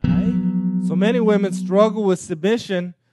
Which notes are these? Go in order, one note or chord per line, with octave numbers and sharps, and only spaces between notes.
F3 F#3 B3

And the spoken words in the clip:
a ella. So many women struggle with submission